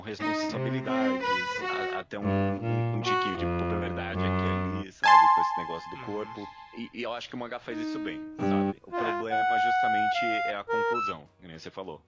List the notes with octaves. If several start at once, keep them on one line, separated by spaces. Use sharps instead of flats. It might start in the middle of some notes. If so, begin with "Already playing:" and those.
D#4
C3
C4
B4
F#4
G2
A#2
F#4
F2
F#2
G#5 A5 C6
D#4
G2
F4
F#5
F5
A#4
E6